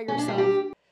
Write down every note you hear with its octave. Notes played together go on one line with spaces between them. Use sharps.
C#4
D4
G3
G4